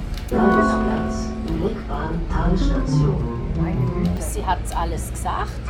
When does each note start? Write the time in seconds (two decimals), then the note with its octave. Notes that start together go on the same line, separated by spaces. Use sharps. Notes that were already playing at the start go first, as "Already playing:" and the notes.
0.31 A3 C4 F#4 B4
2.30 B1
2.45 E3
2.61 C#4
2.75 C4
2.87 D3
3.01 A#1
3.20 A#2
3.35 D1
3.55 E3
3.73 B2
3.87 F3
4.04 F2